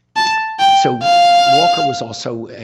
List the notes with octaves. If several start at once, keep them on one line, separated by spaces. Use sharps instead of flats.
A5
G5
F5